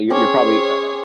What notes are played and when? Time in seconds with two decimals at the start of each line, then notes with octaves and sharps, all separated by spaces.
0.10 C4 C#4 G#4 C#5 D6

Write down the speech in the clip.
You're, you're probably. Uh,